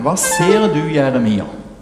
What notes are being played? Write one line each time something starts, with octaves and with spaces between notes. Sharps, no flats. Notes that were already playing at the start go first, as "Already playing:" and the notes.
C5
A5
F4
A4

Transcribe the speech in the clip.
Hva ser du, Jeremia?